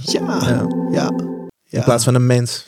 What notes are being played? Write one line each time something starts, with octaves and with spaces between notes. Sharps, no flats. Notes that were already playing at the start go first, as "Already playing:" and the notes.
F3 B3 C4 G4 A4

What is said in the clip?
Ja. ja. In plaats van een mens.